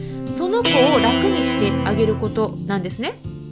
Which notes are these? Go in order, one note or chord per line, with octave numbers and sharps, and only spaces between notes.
C4
E3 E4 B4